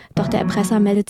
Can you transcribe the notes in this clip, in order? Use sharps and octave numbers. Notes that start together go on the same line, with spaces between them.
E3
F#3
A#3
F3
F#3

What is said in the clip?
doch der Erpresser meldet